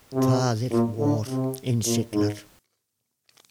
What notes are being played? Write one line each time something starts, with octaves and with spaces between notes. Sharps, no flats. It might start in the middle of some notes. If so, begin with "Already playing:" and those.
C3
A#2
D3
C3
A#2
G#2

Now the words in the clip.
fadir vor innsiklar.